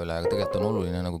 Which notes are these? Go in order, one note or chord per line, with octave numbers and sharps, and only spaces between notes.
A#4
C5
C#5
C5
G#4
A#4